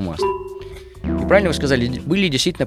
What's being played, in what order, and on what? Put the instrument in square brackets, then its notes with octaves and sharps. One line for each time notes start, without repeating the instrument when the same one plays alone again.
[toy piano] F#4 G4 B5
[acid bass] D#2 [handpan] F#3 B3 E4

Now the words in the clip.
масла. И правильно вы сказали, были действительно